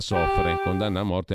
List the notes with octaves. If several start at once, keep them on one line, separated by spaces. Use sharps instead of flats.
G4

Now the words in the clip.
soffre, condanna a morte